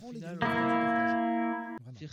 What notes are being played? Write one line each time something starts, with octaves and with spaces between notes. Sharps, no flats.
A#3 E4